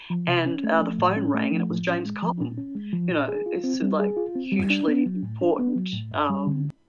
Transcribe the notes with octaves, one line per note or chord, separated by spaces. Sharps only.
F3
C3
C#4
A3
F3
A2
C#4
A3
F3
A2
C#4
G#3
F3
A#2
C#4
G#3
F3
A#2
G#4
F4
C4
G3
G#4
F4
C4
G3
D4
B3
F#3
A2
D4
B3
F#3
A2
G2
G3
D3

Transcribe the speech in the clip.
and uh, the phone rang, and it was James Cotton. You know, it's a, like hugely important um,